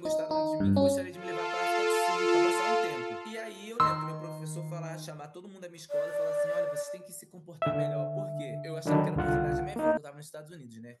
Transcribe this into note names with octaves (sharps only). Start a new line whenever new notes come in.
D#4
D#4
G2
C#4
F4 A4
D#3 C6 E6
D5
D3 E5
D3 D#3 F#3 D4 B5
C2 D3 F4 F#5
A#3 D#4